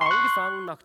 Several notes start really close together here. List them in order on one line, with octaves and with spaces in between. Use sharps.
C6 C#6 F#6